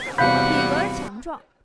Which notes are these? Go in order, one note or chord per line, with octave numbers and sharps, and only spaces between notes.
E2 C3 G3 F#4 F5 F#5 B5 G6